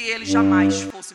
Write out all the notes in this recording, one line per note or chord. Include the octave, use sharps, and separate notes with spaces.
G2